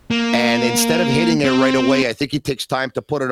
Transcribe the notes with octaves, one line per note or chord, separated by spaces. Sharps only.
A#3
C4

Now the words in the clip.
And instead of hitting it right away, I think he takes time to put it